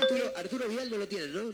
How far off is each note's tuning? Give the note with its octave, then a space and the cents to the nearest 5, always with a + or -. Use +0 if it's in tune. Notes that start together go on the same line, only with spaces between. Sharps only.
C5 +15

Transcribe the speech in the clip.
Arturo, Arturo Vidal no lo tienen, ¿no?